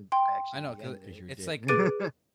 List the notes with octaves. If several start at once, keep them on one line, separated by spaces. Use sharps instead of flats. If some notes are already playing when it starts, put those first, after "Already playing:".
G5 C6
G#4 B4 D6 A6 D7 D#7